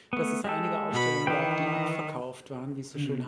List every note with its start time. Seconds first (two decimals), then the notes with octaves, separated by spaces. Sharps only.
0.13 A3 B3
0.44 G#3 G4 A4
0.89 B2 B5
1.27 D#3 E3 B4 G5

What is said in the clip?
dass es einige Ausstellungen gab, die abverkauft waren, wie es so schön mhm.